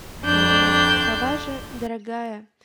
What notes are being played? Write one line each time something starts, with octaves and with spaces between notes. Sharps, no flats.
F2 D4 G6